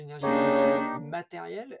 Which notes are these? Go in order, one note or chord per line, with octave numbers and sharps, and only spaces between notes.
C#3 A#3 D4 D#4 G4 C#5